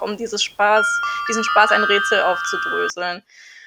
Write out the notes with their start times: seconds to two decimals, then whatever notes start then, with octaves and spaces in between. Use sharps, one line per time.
0.76 F6
1.03 D6
1.26 A6
1.48 D#6
1.69 G6
1.97 G7
2.45 F#6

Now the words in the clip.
um dieses Spaß, diesen Spaß, ein Rätsel aufzudröseln.